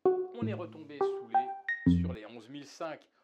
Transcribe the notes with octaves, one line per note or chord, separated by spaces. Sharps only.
F#4
A2
G4
G5
A#6
F2